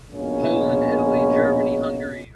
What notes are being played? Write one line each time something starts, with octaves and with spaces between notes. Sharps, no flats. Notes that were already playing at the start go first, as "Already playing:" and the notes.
A#1 B2 G#3 A#3 C#4